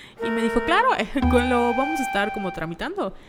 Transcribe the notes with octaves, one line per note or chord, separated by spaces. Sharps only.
A3 A#4
D#2 B3 G5 G#5